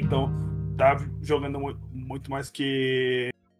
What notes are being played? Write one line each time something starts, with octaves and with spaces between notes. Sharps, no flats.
C#2 G#2 D#3 G3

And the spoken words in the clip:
então tá jogando muito mais que,